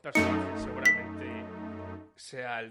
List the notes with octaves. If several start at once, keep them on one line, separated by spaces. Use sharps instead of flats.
F#2 A3 D#4 C#7
B6